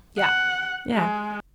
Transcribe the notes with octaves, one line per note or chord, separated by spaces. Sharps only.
F#5
G#3